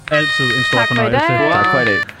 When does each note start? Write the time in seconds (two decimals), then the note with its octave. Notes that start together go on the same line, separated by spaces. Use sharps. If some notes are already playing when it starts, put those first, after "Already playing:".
0.14 D#5
1.37 D5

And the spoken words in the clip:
Altid en stor Tak for i fornøjelse. dag. Tak for i dag.